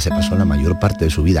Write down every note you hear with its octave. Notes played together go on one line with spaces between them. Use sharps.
G#3 E5 B5 G#6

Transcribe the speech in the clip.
se pasó la mayor parte de su vida